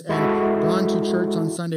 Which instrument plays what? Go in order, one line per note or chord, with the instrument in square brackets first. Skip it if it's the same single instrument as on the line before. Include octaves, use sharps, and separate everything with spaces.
[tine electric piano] G#3 E4 F#4 A4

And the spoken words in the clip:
and gone to church on Sunday